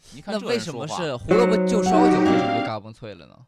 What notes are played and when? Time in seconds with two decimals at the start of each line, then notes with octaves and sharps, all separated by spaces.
1.31 F#3 D#4 C5
1.86 D#4 F#4 G4 F#5
2.26 A#3 C4 D4 F5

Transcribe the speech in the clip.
你看那这为什么是胡萝卜就烧酒？为什么就嘎嘣脆了呢？